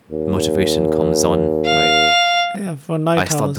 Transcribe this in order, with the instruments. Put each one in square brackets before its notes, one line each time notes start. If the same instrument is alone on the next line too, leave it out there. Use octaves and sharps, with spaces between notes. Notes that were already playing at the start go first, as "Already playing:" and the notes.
[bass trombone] D#2
[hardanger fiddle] F5